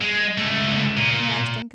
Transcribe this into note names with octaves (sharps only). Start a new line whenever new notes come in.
G#3
C#2 A3
A#2